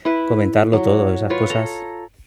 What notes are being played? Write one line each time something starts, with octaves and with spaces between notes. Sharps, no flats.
E4 B4
F#3
F4 B4 C#5
A4 A#5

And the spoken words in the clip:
comentarlo todo, esas cosas.